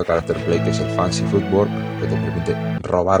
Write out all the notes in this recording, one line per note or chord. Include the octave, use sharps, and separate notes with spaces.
A2 E3 E5
A2
E3
F#5
A2 E3 G5
A5
A2 E3 G5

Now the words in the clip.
de carácter play que es el fancy footwork, que te permite robar